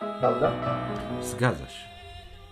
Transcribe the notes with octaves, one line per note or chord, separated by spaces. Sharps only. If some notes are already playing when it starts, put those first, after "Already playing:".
G#3 E5
B2 E5
B1 D5
E5
B1 D5
G#3
B2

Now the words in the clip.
prawda? Zgadza się.